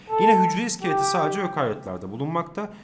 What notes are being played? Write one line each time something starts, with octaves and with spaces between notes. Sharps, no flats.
A4
G4